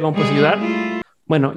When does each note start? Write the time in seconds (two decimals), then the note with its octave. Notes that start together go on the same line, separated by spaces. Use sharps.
0.13 G3 G#3 G#4
0.55 A3 E4 F4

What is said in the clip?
¿Cómo puedes ayudar? Bueno,